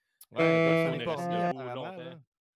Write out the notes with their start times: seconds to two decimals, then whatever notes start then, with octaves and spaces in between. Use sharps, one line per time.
0.39 E3
1.17 F3